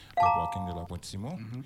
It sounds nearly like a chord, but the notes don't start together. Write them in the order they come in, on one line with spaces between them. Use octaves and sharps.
F5 A5 D6 A#5